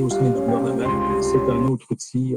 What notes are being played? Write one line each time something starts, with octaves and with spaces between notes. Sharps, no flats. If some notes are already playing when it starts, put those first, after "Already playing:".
Already playing: F4
G3 F5
C#4
G5
C3
C#2 C6
G3
C#4